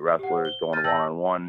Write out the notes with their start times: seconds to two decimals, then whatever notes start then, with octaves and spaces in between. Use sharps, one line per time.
0.19 G4 F#5
0.31 C5
0.45 G7
0.73 F6 G6 A6 D#7
0.84 G5 A5 E6 G6 A#6 F#7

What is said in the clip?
wrestlers going one-on-one